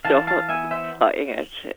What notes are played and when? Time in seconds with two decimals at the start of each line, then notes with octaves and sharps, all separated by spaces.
0.05 E3 F5 A5
0.27 F5 A5
0.49 B3 E5 G#5
0.71 C5 E5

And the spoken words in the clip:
doch, Frau Engert.